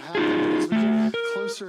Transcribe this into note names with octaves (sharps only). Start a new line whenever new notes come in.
D#4 F4 G#4
A3 F#4
A#4